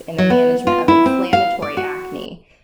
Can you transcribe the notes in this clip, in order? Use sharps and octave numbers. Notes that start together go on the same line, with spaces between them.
F#3
B3
F4
E4
C4
F5
D5
F#4